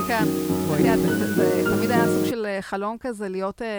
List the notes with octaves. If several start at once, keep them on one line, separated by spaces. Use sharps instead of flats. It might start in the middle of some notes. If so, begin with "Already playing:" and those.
Already playing: F#2 D#6
D#3 F#3 C#4
F#2
D#3 F#3 C#4
G#2 F#6
F#3 A#3 D#4
G#2 F6
F#3 A#3 D#4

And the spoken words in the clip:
כן. בואי. את יודעת, זה, זה תמיד היה סוג של אה, חלום כזה להיות uh,